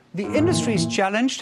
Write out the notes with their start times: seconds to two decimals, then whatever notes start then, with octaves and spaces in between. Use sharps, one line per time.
0.24 G#2
0.34 A2
0.43 A#2 D#3
0.51 E3
0.59 D#3
0.74 A#2 E3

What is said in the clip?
The industry is challenged.